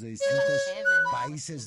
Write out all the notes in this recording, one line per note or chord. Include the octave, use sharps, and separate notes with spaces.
C#5
F#6
B5